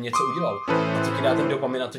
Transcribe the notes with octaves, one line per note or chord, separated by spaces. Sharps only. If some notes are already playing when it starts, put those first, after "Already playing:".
C6 D6 D#6
A2 E3 C#4 A4 B4 C5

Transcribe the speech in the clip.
něco udělal. A to ti dá ten dopamin a to